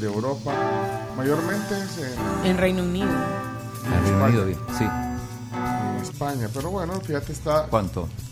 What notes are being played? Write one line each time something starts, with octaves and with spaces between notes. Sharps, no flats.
A2 G3 C4 E4 G4
A2 E3 G3
A2 E3 G3
E3 G3 C4
E3 G3 C4
B2 F#3 B3
B2 F#3 B3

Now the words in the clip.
de Europa. Mayormente es en, En Reino Unido. y en Reino España. Unido, bien, sí. Y en España, pero bueno, fíjate, está ¿Cuánto?